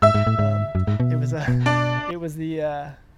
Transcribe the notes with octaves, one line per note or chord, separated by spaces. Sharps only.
G#2 E5 E6
G#2
A2
G#2
F#2
G#2
B2
B2
D4 D5